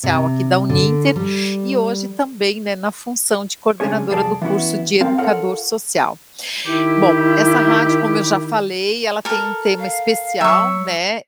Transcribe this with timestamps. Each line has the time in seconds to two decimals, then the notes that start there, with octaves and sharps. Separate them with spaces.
0.04 C3
0.70 D3
1.16 G3
3.80 C#3 G#3 C#4 D4 G#4 C#5
4.10 C2 F2 G#4 D5 A5
4.42 E3 B3 C#4 E4 F#4
5.01 C4 A#4 D5 F5
5.18 F4 A4 A#4 C#5 F5 F#5
6.66 D#3 E4 G4
9.25 A4 A#4
9.79 F5
10.41 F#3 E5 C#6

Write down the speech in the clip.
social aqui da Uninter e hoje também né, na função de coordenadora do curso de educador social. Bom, essa rádio, como eu já falei, ela tem um tema especial, né?